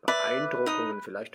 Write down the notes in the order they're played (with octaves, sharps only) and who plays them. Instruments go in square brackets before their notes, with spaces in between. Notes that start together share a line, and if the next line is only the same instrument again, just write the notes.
[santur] B4 [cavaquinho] D5 [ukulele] E5
[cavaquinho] D#4 D#6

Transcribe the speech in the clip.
Beeindruckungen, vielleicht